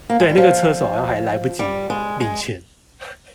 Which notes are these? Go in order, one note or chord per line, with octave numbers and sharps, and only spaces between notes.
A#3
G#3
G3
F3
G3
G#3
G#3